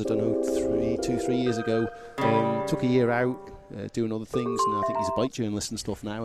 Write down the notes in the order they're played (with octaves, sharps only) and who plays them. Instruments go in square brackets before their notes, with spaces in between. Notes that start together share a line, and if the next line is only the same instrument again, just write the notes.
[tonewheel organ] C4 E4 G4 G#4 C5 D5
E4 F4 G4 A#4 B4 F5
A#4 F5 D#6 G6
[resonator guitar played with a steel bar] C#3 G3
[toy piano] A4
G4
C6
E5
A#5